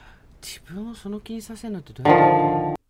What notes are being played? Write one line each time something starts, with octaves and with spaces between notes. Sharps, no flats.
D3 D#3 F3